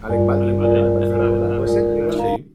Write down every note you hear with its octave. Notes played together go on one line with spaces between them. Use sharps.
G2 F4 A#4 D5 G#5
F4 A#4 D5 G#5
F4 A#4 D5 G#5
G#2 F4 A#4 D5 G#5
D#4 A#4 F5 A#5